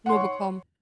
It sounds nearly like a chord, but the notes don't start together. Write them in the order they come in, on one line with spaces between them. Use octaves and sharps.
F#5 C6 C#5 C#6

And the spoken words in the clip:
Nur bekommen.